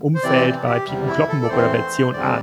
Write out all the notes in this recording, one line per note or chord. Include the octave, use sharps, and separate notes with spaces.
C5
C3 E3 C4 D5
G4
E2 C3 G3
E4
A4
D5
E2 E3 A3 C4 C5
E2 D3 G3 C4 D5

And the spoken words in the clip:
Umfeld bei Piken Kloppenburg oder bei C&A.